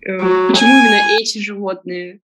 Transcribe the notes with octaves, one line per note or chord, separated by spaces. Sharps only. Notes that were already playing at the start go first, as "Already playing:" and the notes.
F#3
G#5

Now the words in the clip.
Э, почему именно эти животные?